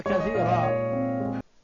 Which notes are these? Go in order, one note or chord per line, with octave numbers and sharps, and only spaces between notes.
G#3 C#5
D#5
A#2 F5
D#5
A#2 C#5
C4
G#3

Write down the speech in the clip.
كثيرا.